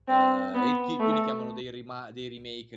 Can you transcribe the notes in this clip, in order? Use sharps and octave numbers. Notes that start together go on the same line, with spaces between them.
C4
B3
A3